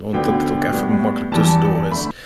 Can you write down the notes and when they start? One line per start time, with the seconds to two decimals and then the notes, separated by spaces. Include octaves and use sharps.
0.13 D2 D3 B3 G5
0.73 A2 G3 B3
1.32 E2 E3 G3 B3 A5
1.91 D3 A3 B5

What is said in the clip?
Want dat het ook even makkelijk tussendoor is.